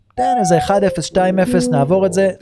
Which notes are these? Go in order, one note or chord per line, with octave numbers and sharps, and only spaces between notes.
F#5
C5
E2
B3
G#1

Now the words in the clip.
תן איזה 1-0, 2-0, נעבור את זה.